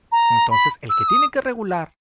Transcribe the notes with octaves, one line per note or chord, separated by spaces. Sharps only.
A#5
B5
E6
D#6